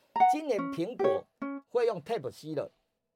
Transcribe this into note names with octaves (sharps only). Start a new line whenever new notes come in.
F#5 A#5
C#4
G4 C#5
C#4